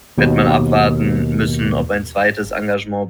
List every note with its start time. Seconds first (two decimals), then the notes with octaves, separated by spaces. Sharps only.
0.18 D#2 B2